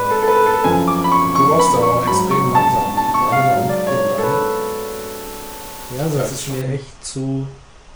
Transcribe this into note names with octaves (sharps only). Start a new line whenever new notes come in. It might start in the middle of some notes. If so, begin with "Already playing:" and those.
Already playing: G#2 B4 D5
A4
A4
B4
A4
F#2 F3 G#5
D6
B5
C#6
C#6
B5
C#6
G#2 F#3 B5
C#6
A5
A5
C#6
F5
G#2 F#3 F5
D5
C#5
A4
B4